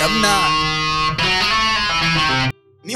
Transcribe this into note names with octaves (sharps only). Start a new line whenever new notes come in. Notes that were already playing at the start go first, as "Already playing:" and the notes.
Already playing: D#3
E3
F#3
G#3
A3
G#3
E3
E3
D#3
C3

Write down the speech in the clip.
hamna. Mi